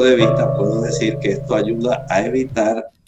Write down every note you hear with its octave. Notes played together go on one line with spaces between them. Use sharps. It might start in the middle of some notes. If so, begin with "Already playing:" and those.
C3 D#3 C#5 D5 E5